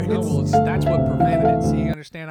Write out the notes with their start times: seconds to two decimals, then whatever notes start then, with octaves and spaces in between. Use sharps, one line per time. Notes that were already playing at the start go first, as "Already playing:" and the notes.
Already playing: G1 G2 F3
0.08 A3
0.31 G1
0.53 A3 F5
0.75 D2
0.86 E5
0.97 C3
1.20 E3 F5
1.32 E5
1.41 A3 F5
1.64 D2